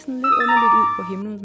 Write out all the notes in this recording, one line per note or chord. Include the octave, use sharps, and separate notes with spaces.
E6
D#6
A6
A#5
D6